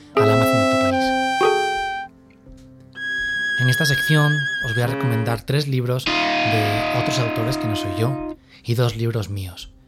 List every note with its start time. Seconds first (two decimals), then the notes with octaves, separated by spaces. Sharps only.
0.17 C4 G#4 E5
0.92 G5
1.41 F#4 G#4 A4
2.98 G#6
4.84 C#3
6.07 D#4 F4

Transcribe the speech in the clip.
al Amazon de tu país. En esta sección os voy a recomendar tres libros de otros autores que no soy yo y dos libros míos